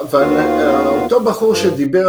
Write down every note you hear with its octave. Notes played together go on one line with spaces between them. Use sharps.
D#2 D#3 B3 F4 F#4 F5
G2 F3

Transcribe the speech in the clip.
ואותו בחור שדיבר